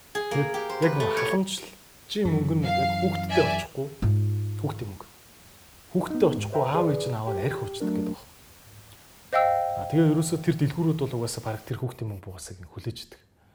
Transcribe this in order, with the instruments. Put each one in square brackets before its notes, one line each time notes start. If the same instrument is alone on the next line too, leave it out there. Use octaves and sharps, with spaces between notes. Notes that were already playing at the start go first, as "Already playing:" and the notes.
[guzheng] G#4
A#3
G4
C5
B4
A3
C#5
[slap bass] F#2 E3
[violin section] F5
D5 E5 G#5
[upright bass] G#2 F4
[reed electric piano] B3 D#4
G#2
B4 C5 E5 G5 A#5
G#4 B4 D5
G4 G5
F#3 A3 D4 A#4
[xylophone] C5 D#5 F5 G5 E6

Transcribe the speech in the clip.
Тэгэд яг нэг халамжлалчийн мөнгө нь яг хүүхдтэй очихгүй хүүхдийн мөнгө. Хүүхдтэй очихгүй аав ээж нь аваад арх уучдаг гэдэг байгаа. А тэгээ ерөөсөө тэр дэлгүүрүүд бол угаасаа баг тэр хүүхдийн мөнгө бугасаа хүлээж идэг.